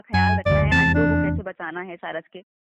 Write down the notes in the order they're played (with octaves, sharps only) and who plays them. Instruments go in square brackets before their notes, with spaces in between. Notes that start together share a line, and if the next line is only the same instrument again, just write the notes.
[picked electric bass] F#2 [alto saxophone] G#5
[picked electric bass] F#1 D2 [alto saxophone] D5
[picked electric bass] F1 E2 C4 [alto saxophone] A5
[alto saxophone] D4